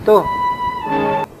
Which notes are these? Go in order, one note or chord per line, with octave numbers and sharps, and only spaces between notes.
B5
D#3 G#3 C#4 A5